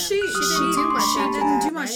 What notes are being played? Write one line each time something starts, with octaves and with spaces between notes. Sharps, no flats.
F#6
G4 D#6 F6
A3 C#6 D#6
D4 C6 D6
C6
A3 B5 C#6
G4 A5 B5
A3 G#5 A#5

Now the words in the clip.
she She didn't do much she after didn't that, do much right?